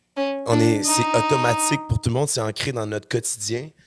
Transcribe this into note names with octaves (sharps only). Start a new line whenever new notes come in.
C#4
D4
D#4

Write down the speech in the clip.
on est, c'est automatique pour tout le monde, c'est ancré dans notre quotidien.